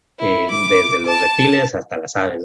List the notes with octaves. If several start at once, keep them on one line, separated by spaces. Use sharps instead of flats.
E4
D6
A5